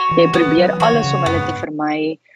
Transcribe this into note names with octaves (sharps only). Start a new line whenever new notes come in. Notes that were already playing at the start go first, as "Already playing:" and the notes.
Already playing: F#4 C#5
E3
E3 B3
E3
F#3
E3 F#4 C#5
D#3
C#3
F#2 B3
G#2